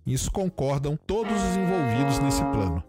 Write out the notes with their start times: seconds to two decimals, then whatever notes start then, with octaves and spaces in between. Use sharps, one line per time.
1.23 A#3
1.96 C#3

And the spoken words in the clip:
Isso concordam todos os envolvidos nesse plano.